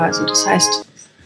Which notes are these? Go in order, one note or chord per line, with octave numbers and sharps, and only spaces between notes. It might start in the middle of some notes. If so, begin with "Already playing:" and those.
Already playing: D#4 G#4 C5
D6 F6
C6 D#6
G#5 C6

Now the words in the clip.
Also das heißt,